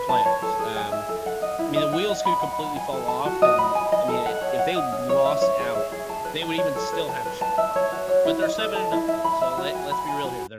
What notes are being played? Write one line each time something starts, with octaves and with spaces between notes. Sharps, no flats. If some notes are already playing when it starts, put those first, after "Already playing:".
Already playing: B4
A5
C#5
A4
G#4
G#5
E5
A4
F#5
D#5
E4
D#5
F#5
D#5
B5
F#5
B5
G#5
A4
A5
F#4
D#5
B5
G#5
D#5
A4
F#5
C#5
F#5
D#5
C#4
C#5
E5
C#5
G#4
E5
G#4
A5
B4
A5
C#5
A4
B4
A5
B4
A5
E5
C#5
F#4
C#5
E4
D#5
A4
A5
E4
E5
B5
E5
F#4
G#5
B5
G#5
F#4